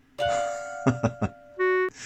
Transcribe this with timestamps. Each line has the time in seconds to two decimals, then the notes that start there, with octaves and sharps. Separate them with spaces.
0.18 D5 F5 F#5
1.59 F#4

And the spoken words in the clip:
哈哈哈